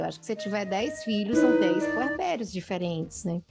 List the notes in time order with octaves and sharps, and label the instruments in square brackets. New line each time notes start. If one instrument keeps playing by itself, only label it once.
[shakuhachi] D#5
[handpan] D#4 [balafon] E4 C#5 [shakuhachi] B4
[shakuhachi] D5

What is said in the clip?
Eu acho que se tiver 10 filhos, são 10 puerpérios diferentes, né?